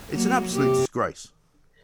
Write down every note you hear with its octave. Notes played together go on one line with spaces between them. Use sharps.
F#3 A#3
C3 G4